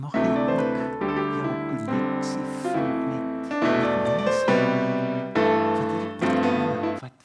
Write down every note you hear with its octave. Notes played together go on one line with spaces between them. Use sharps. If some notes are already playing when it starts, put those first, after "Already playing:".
D2 C3 E3 A3 E5
D5
C5
B4
A4
D2 D3 G3 G4
A4
G4
E4
F2 D3 G3 C4
F4
F2 E3 A3 E4
D4
E2 B2 A3 E4
D5
D5
D5
C5
C2 B2 G3 B4
G2 E3 A3 A4
G2 F3 A3 C4
B3
E4